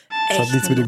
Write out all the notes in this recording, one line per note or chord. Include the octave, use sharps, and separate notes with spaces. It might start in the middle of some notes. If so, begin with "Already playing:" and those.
A5
F#6